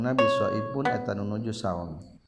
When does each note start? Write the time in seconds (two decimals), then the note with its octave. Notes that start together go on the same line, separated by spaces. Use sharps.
0.19 C#5
0.85 B3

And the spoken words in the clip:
Nabi saipun eta nuju saum